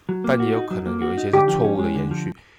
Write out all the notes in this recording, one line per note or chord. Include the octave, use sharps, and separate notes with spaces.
F#3
A#3
F#4
D#4
F#3
A#3
F#4
D#4
D3 G4
F3
C#4
G#3
D3
F3